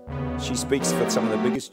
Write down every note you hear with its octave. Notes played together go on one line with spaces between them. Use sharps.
D#2 C#3 B3
F3 B3 D#4 G4 A#4 C#5
A3 A#3 F#4 G4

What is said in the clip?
she speaks for some of the biggest